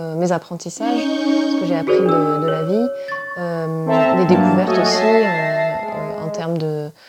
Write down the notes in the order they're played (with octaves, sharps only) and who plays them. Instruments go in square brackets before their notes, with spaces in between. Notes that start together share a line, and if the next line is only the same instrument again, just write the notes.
[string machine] C#4 D#4 C#6 G6
[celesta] F#4 G#4 A#4 C5 D5
D4 E6
C#5
C#6 A6
[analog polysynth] C4 A4 C5 E5 A5 A#5
G2 F#3 A#3 A5
A3 F#4 A4 C#5 D#5 G#5
E5 A5 A#6 C7
G#3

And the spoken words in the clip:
mes apprentissages, ce que j'ai appris de, de, la vie, les découvertes aussi en termes de,